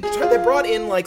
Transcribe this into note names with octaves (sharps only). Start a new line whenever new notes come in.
G#4
F4